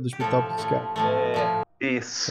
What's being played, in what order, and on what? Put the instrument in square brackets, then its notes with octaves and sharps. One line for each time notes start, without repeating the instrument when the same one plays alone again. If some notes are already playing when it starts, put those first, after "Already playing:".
[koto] G4
A2 F3 A3 A4
A2 F3 A3
A2 F3 A3
A2 F3 A3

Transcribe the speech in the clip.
do hospital psiquiátrico. É, isso.